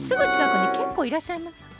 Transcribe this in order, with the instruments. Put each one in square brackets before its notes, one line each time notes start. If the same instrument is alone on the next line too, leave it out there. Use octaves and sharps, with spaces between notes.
[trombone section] C2 C#4 F#4 [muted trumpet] F#5